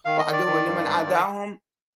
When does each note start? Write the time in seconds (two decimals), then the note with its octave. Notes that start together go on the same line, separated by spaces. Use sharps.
0.05 D#3 F5
0.19 D#5
0.25 D#3
0.33 D5
0.46 D#3
0.66 G2
0.86 G#2
1.06 D#3